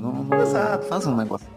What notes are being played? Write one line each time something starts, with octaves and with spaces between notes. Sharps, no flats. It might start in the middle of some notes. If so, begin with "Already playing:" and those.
Already playing: A#2 G#3
G#4 C#5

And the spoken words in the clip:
Não, não Exato. faz um negócio.